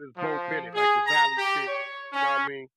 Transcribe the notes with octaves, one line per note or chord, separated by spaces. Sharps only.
F3
G#4
A#5
G4
C#5
C#4